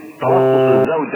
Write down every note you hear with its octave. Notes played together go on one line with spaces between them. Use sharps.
C3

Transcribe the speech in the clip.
تلصص الزوج